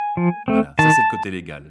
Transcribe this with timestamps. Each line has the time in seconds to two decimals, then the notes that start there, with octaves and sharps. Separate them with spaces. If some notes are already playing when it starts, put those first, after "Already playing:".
Already playing: G#5
0.17 F3
0.48 A3 C4
0.79 D#3 A5